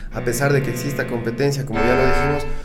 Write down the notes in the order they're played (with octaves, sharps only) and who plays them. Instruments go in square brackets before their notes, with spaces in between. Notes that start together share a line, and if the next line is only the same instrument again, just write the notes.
[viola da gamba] B2 F3 A3
[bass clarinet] E2 [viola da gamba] A4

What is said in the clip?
A pesar de que exista competencia, como ya lo dijimos,